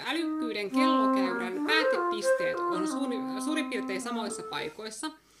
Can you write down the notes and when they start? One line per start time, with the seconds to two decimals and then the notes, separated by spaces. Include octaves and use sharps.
0.14 D#4
0.71 C4
1.26 A#3
1.53 D4
1.67 A4
1.80 C5
1.94 F4
2.22 C5
2.36 C5
2.54 F4
2.73 D#4
2.90 C4
4.01 A#3
4.28 A4
4.56 A#4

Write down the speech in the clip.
älykkyyden kellokäyrän päätepisteet on suuri, suurin piirtein samoissa paikoissa–